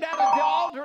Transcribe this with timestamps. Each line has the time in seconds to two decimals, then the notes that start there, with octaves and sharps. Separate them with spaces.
0.13 D6
0.20 G5
0.26 C#6
0.33 A#5